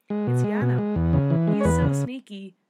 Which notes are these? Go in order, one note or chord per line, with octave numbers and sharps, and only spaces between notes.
G#3
B2
G#3
B2
G#3
E2
C#3
E3
G#3
C#5
E2 B4
C#3